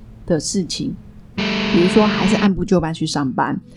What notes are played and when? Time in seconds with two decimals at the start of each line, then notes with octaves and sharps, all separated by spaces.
1.38 G3 A3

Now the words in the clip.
的事情。比如说，还是按部就班去上班，